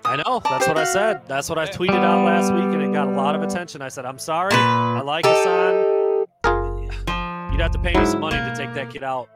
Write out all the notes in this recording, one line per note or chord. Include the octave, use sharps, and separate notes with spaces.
D#6
D5 A5 A#5
G4 C5
F#4 F5
G3 B3
A#2 G#4 B4
D#4 G4 A4
F#1 F4 G#4 A#4
F3
F#1 C#2
G#2 F#3 E4
B2 A#3 B3